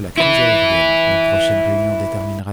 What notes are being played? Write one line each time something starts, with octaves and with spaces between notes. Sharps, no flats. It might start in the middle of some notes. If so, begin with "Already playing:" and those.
E4 B4